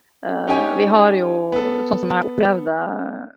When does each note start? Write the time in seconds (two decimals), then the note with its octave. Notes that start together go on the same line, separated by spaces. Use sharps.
0.47 C#4 D#4 G4 C#5 G5 G#5
1.52 B3 A4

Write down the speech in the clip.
Eh, vi har jo, sånn som jeg opplevde